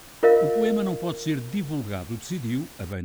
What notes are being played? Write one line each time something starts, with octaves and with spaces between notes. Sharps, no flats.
F4 A#4 D#5 F5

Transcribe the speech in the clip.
O poema não pode ser divulgado, decidiu, a bem